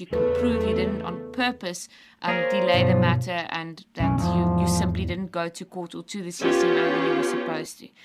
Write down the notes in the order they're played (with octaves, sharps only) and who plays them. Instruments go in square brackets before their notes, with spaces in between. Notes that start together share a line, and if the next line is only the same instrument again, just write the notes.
[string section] E2 C#3 A3 [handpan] B4
[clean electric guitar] A#3 G#4 A#4 [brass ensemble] C5 C#5
[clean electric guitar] B1 F3 [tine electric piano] G2 B2
[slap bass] B1 F#2 E3 [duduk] C#4
[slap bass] E2 G#2 [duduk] F3
[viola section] B3 C#4 F4 G4